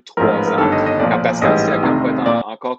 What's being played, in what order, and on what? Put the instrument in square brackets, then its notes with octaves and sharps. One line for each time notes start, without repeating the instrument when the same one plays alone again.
[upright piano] A1 G#2 F3 A#4
B4
A#4
G1 G2 D#3 G3 A4
D#5
D#5
B1 A#2 F3 D5
A1 G#2 E3 G3 D#5
F1 F2 C3 D#3
A#2 D5